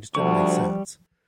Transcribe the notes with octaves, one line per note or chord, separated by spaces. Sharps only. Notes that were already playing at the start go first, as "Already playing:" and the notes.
D2 F3 G3 C#6